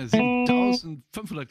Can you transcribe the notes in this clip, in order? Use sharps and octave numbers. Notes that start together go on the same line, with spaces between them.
A3
B3
B3